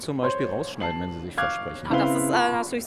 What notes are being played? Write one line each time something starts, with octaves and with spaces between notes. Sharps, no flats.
C5 C#5 C6
A5 C7 F#7
F5 C#6 D6 F6 F#6 G#6
C#3 C4 E4 B4 F5 G7
F4 A5 B5 C#6